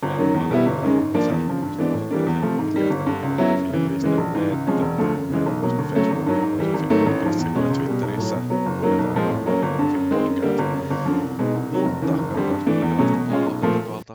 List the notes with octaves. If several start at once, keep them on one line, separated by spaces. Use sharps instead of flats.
G1
F#2 D#3 F#3
E2
B2 G3 B3 E4
G1
F#2 D#3 G#3 C#4
G#2
F3 A#3 D4
E2
C#3 F3
G2
E3 G#3 B3 D4
A2
E3 G3 A#3 D4
E2
C3 F3 A3
G#2
D#3 G3
G1
G2 D3
C#2
C#3 F#3 B3 E4
F#2
C#3 E3
F#2
C#3 E3 G#3
A#1
G#2 E3
C#2
C3 F3 G#3 C#4
E1
D2 D3 F3 A3
F#2
C#3 E3 G#3
B1
B2 F#3 A#3
D2
C#3 F#3 A3
G#1
G2 D#3 F#3
G#2
E3 G3
G#1
G#2 D#3 F#3 A3
A1
G#2 F3
E2
B2 G#3 C#4
C#2
B2 G3
B1
A2 F#3
B2
F#3 B3
F#1
F#2 D#3 F#3 A#3
B1
A#2 F3 G#3 C4
A2
F#3 A#3 C#4
G1
G2 D3
F#2
D#3 G#3 C4
F#2
D3 G3 A#3
G1
F#2
C#3
G1
F#2 D3 F3
C2
B2 G#3 B3 D#4
C2
C3 D#3 F#3
F1
D#2 C#3 E3
F#1
F2 D3 G3 C4
G2
E3 A3 D4
E2
B2 F#3 A3 C#4
B2
G#3 C#4 F4
B1
A#2 F3 A3